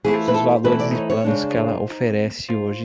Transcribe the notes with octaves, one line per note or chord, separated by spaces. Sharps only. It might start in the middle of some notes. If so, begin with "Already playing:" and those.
E3 A3 E4 G#4
B4
A4
E3 A3 E4 B4
D5
C#5
C#5
C#3 G#3 D4